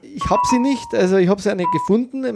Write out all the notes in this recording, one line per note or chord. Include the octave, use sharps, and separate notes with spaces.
C#6
B5
A#5
B5